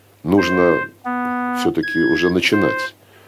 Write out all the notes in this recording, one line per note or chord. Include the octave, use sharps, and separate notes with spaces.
C5
B3
G#6
C5